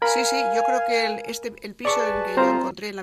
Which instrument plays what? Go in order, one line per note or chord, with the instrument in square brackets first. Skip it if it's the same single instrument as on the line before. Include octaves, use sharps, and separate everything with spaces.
[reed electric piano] A#4 B5 [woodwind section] F5 G#5
[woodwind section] G#4 B4 A5 [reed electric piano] D5 C#6
[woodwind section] D2 F4 F5 [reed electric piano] C4 C5 A#5